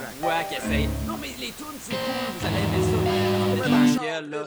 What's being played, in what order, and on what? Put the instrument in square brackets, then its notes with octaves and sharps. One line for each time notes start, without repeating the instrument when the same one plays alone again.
[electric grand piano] G4 D5 D#5 [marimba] G5
[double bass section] C#2 G#2 [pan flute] A3 [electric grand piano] C4 D#4
[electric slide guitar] A#3 C5
E2 G#2 D#3
[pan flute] F#4
[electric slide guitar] G#2 G3 F5
[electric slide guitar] D3 [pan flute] B3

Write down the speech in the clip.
exact. essaye. Non, mais les tunes, c'est cool, vous allez aimer ça. Puis t'en promène dans la char, gueule, là.